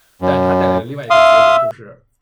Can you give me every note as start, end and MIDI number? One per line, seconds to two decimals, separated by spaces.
0.22 0.78 42
1.10 1.66 76
1.10 1.56 77
1.10 1.56 84
1.10 1.56 87